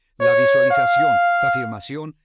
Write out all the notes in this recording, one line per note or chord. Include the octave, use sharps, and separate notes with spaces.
C#5
F5